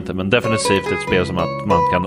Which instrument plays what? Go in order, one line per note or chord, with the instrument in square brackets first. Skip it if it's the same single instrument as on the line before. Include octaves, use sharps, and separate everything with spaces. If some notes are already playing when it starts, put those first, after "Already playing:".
Already playing: [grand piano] C#2 C#3 F#3
[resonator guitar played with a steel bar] C#5
B4
G#4
[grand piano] C#2 C#3 E3 C#4 E4 [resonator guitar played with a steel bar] B4
[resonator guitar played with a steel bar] C#5
B4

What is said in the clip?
inte. Men definitivt ett spel som att man kan